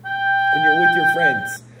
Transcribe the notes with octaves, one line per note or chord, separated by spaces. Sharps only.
G5